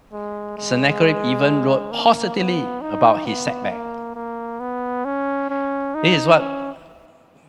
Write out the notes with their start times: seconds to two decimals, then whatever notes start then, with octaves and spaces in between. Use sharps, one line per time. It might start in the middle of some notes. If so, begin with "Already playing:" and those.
0.13 G#3
0.58 G#3
1.92 A#3
2.36 B3
2.82 D#4
3.26 B3
3.71 A#3
4.15 A#3
4.60 B3
5.05 C#4
5.50 C#4
5.95 D#4
6.39 C#4